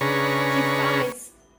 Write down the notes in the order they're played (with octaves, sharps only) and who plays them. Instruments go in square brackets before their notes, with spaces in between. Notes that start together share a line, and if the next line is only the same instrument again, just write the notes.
[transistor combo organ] C#3 D4 G#4 B4 A#5 C#6